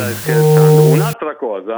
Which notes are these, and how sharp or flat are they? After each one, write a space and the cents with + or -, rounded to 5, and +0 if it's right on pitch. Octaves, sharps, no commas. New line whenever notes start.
D#3 -30